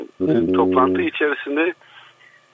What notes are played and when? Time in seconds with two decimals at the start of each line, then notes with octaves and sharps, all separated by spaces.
0.20 F#2
0.27 D#3
0.34 A#2
0.40 E2
0.47 F#2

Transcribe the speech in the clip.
E, toplantı içerisinde